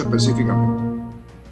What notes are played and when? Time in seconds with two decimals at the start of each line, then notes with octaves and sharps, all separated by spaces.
0.04 A#2 G#3
0.26 A#3
0.38 A#2
0.48 A#3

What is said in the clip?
específicamente.